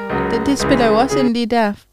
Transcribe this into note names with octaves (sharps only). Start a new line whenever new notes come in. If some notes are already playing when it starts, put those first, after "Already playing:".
Already playing: A#4
C#2 C#3 F#3
C#2 C#3 E3
C#3 G#4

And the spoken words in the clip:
Det, det spiller jo også ind lige der,